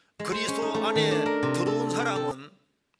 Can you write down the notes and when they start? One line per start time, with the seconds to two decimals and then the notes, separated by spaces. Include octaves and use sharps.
0.19 G#3
0.32 C5
0.48 C#4
0.62 D#4
0.74 A3
0.95 D#3
1.11 D4
1.26 A#4
1.43 C3
1.67 A4
1.99 G5
2.16 A4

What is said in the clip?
그리스도 안에 들어온 사람은